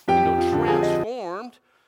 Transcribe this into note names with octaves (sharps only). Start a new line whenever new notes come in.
F2 G4 G5
F2
F3
D3
F2 G#4 G#5
D#5